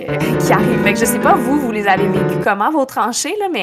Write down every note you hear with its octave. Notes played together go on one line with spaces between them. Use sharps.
D3
D#3 F#3
D3 F3
D#3 F#3
F3 G#3
G#3 B3
A#3 D4
G#3 B3
F3 G#3
D#3 F#3
D3 F3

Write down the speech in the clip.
qui, arrive. Fait que je sais pas, vous, vous les avez vécu comment, vos tranchées, là, mais